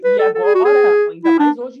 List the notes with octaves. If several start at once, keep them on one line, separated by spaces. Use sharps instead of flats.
B4
A4
A4
G#4
F#4
G#4
E4
D4